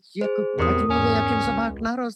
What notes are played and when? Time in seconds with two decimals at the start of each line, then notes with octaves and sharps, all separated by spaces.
0.21 G#4 C5
0.59 E2 A2 C3 A#4 D#6
0.90 E2 G#2 C#4
1.43 C#2